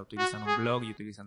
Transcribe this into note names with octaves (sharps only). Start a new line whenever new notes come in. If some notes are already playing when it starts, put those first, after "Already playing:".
F#4
G#4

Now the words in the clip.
utilizan un blog y utilizan